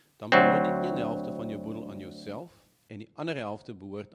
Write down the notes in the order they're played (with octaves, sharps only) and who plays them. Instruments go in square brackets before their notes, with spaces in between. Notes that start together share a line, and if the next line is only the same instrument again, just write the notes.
[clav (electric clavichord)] D2 F#3 C4